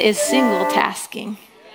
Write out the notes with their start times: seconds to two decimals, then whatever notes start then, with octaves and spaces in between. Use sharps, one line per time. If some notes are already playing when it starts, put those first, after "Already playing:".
0.16 D5
0.26 D4 G4 C5 E5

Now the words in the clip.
is single tasking.